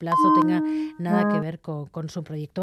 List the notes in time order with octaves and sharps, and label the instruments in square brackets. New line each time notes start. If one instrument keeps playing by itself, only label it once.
[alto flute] D#4
G#3